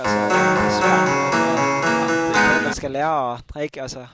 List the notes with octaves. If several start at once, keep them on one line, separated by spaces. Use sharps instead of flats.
G#2
D#3 F#3
G#2
D#3 F#3
C#3
E3 A#3
C#3
E3 A#3
E3
G#3 B3 D#4